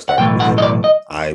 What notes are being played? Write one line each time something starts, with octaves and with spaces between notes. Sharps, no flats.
F#5
B1 A2 E3 A3 G5
F#5
D#5
D5
D#5